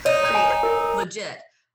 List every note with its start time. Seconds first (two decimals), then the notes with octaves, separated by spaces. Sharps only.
0.05 D#4 C#5
0.35 G#5
0.63 A#4